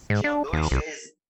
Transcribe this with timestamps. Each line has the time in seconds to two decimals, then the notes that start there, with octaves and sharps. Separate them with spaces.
0.10 G#2
0.24 D4
0.53 D#2
0.71 C2